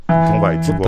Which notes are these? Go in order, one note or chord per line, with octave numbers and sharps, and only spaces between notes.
E3